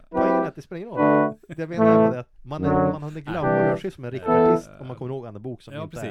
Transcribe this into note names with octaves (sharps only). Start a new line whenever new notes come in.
F#3 C4 E4 G4 B4
D3 A3 D4 F#4 B4
A2 E3 A3
F#2 D3 F#3
C3 E3 G3 D4 G4
E3 B3 E4 A4